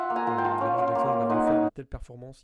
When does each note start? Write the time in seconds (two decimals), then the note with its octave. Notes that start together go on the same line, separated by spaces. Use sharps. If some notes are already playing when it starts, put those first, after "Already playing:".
Already playing: F4 E5 F#5
0.10 A#3
0.16 G#5 A#5
0.27 F4
0.38 G5 A5
0.45 F4
0.61 C#4
0.78 F4
0.95 A#3
1.13 A#3
1.29 D#4 F#5 G#5
1.47 D#4